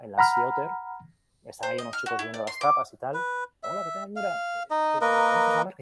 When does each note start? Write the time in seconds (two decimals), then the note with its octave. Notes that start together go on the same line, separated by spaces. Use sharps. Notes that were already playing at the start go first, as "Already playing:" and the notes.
0.18 F#5 A#5 B5 F6
1.63 C5
1.78 D#5
1.93 F6
2.06 F#4
2.19 E4
2.34 D5
2.47 C6
2.61 D6
3.14 B4
3.63 E5
4.16 F5
4.71 D#4 D#5
5.01 A#3 A#4 B4 D#5